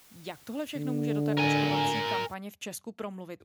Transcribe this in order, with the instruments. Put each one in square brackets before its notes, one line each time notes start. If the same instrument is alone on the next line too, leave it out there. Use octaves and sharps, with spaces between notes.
[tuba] D3
[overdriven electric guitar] A#4 G#5